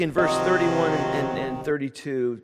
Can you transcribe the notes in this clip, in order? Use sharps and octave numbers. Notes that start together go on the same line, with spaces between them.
C3 D#3 F3 F#3 D#5